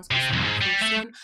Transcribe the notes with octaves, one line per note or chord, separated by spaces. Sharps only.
C3 C4
C2 F2
G#2
G3
A3